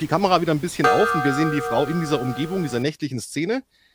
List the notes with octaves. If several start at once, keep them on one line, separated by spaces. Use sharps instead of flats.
A#4 F#5 D6 D#6 F6 G6